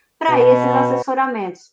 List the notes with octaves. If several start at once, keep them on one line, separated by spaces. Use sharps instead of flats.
B2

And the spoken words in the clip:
para esses assessoramentos.